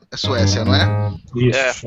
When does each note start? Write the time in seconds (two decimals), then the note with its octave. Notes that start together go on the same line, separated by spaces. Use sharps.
0.24 G#2
0.38 G2
0.52 G#2
0.66 G2
0.81 G#2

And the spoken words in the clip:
é Suécia, não é? Isso.